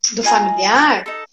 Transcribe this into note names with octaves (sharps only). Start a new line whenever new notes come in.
F4 D#5 G#5 A#5
D#4 A4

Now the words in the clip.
do familiar,